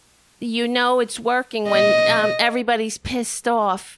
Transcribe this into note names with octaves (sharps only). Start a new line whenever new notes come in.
D#5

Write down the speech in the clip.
you know it's working when um, everybody's pissed off.